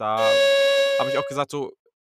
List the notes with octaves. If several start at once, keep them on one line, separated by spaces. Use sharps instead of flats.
C#5